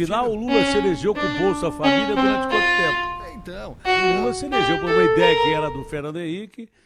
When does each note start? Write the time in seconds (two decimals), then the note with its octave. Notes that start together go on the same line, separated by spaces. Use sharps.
0.48 C#4
1.16 D4
1.84 C#4
2.16 C4
2.50 F4
3.85 F#4
4.52 G4
4.87 A4
5.20 A#4